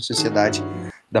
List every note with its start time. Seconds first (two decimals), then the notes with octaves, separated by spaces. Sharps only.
0.12 A4
0.17 D#3 F#4 G#4
0.31 D#4 F4
0.45 G2 E4 F#4
0.58 C#4
0.72 F3